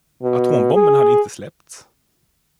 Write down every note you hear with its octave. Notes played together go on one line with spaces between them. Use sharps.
B2
G#4